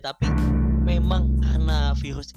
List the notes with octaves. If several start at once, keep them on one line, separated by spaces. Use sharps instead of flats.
C2 E3 A3 D4